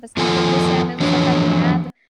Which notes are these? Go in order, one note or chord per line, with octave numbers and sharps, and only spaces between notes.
F2 F3 B3 F4 A4 G#5
F2 E3 F#3 D4 C#5